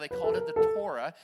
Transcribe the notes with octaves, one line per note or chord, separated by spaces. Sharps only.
B4
A4
A#4
A4